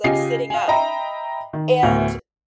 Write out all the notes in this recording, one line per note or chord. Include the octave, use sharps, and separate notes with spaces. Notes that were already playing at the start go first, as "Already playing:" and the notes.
C#3 F4 G4 D#5 G#5 C7
F5 G#5
D#5 E5 G5 A#5 B5
D#3
D2 A2 B3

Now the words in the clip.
like sitting up, and